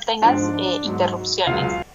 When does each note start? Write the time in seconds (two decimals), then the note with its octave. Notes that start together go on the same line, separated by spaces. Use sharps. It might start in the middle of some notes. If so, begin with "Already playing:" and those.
0.22 G#2 F3 D4 D5
0.85 G#2 F#3
1.47 C#2 C#3 F#3 F4 F5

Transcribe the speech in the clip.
tengas eh, interrupciones.